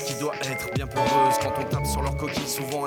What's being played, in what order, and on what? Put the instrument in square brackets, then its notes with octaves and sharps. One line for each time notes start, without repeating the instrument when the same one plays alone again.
[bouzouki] D4 A4 C#5